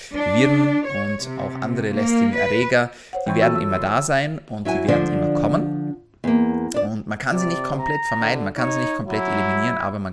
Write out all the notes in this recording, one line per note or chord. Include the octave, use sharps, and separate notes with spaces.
D4
C#5
C3
A#3
B4
C5 C#5 F#5
E3 C4 B4 C#5
F4 F#4 A4 B4
E5
C6
F#3 E4 F#4 G#5
D3 F3 D4 F4 C5
E2 A#3
D4 D5
C3 D5
A#5
D3
D#4 C#5
F#3 E4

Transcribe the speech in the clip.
die Viren und auch andere lästigen Erreger, die werden immer da sein und die werden immer kommen. Und man kann sie nicht komplett vermeiden, man kann sie nicht komplett eliminieren, aber man